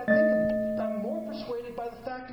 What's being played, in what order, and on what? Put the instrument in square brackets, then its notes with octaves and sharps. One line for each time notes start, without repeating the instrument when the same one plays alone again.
[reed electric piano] A3 D#5 A6